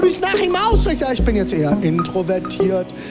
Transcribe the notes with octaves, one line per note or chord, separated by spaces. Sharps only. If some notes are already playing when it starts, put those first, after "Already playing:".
F#4
G#4
C#6
G1
A#1
G#3
D#6
D#6
G4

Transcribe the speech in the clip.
dich nach ihm aussprichst. Ja, ich bin jetzt eher introvertiert.